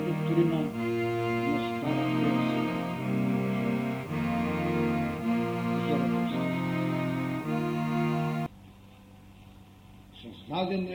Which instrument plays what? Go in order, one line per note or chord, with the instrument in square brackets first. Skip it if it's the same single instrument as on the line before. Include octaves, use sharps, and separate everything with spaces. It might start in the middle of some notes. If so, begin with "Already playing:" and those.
Already playing: [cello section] D#3 G3 A#3
A#2 A#3 F4
C3 F3 A#3 D#4
C3 G3 A#3
F2 D#3 A#3 F4
A#2 F3 A#3 F4
C3 F3 D#4
D#3 A#3 F4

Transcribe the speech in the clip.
доктрина на Стара Персия и на Зора. Зоротростра. Създадена